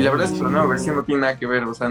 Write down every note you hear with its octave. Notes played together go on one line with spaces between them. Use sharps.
D#3 F#3
E2
C3
E1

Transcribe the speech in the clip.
Y la verdad es que la nueva versión no tiene nada que ver, o sea,